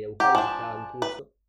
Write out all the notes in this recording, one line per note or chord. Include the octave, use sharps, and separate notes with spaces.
G4 F#5 A#5
F3 D4 G#5
B4